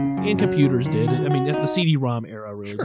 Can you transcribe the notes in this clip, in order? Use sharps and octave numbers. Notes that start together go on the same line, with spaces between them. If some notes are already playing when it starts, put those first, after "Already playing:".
Already playing: C#3
F#2
F#3
F#2
D#3
F#4
F#4
D#4